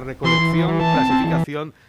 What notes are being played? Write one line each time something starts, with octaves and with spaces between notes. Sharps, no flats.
E3 C6
E3
E3
E3
E3 A5
C4
C4
E3